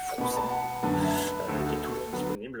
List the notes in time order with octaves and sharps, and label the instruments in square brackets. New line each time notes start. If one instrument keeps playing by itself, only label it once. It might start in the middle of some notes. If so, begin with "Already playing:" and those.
Already playing: [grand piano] F#5
B2 B3 B5
A5
F#5
F#2 D3 B3 A5
A5
E5
B4
D2 D3 A3 A4
F#4
A4
D3 F#3 B3 B4